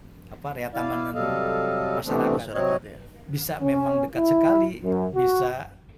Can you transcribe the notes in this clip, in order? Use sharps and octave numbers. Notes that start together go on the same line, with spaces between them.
E4 D5 F5
C3 F#3 G3 A4 D#5 F5
C3 E3 A3 B3 C4 D4
C3 F#3 C4 C#5 D#5
C#4
E4
F#2
F#4